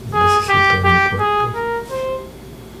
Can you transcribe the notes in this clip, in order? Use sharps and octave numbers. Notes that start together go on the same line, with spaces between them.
G#4
G4
G4
G#4
A#4
C5